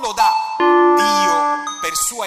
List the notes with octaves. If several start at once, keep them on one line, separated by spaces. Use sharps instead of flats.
A5
D4 F4
G#6
D#6